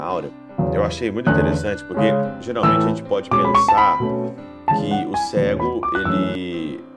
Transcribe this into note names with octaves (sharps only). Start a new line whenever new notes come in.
E2 C#3 F#3 C#4
E2 D3 A3 C#4 F#6
C#3 G#3 C#4
A2 E3 A3 E6
B2 G#3 C#4 D6
B5
C#6
A5
B5
B2 A3 C#4
C#3 E3 G#3 A5
F#5
G#5
E2 B2 A3 C#4
B5
D6
F#6
F#2 E3 A3 C#4 E6